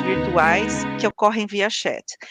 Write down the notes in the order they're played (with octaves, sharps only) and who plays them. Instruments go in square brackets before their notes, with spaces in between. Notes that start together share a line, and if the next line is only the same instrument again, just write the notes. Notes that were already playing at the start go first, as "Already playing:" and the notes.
Already playing: [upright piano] C#3 [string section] B3 D#4
[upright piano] D#2
[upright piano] G#3 [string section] B3 D#4
[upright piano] C#3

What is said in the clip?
virtuais que ocorrem via chat.